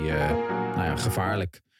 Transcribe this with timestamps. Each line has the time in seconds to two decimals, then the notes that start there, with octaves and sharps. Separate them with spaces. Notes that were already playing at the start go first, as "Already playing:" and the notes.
Already playing: A#2 A#3 A#4
0.10 A#2 A#4
0.20 G#4
0.30 A#3 A#4
0.49 A#1 F#3 F#4
0.88 A#1
1.26 D#3 E4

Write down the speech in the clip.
Uh, nou ja, gevaarlijk